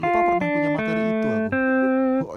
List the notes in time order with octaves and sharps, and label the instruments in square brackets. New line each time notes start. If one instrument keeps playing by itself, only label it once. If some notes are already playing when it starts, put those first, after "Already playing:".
[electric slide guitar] F4
D4
A3
C4